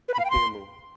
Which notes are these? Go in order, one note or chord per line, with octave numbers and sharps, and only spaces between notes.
B4
B5
F5
G5
C6